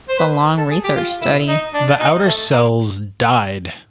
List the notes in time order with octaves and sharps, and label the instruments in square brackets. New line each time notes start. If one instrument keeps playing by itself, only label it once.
[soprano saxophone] C5
B4
A4
G#4
G4
F4
E4
D#4
D4
D#4
A3
A#3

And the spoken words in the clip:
It's a long research study. The outer cells died,